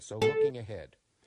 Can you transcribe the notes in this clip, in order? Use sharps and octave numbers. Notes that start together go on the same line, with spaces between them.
A4